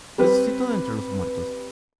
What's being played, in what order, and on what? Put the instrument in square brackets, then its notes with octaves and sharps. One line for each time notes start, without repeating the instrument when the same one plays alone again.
[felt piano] G3 C4 B4